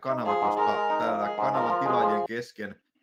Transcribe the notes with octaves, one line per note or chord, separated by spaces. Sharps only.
D#4
F3 G#4
G#2
G#3 A#4
G#3
D#4
F3
G#3 G#4
G#2
F3 A#4
F3
G#3 G#4
F3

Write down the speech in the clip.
kanava, koska täällä kanavan tilaajien kesken